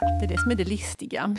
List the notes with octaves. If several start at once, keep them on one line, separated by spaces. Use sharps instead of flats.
E2
F6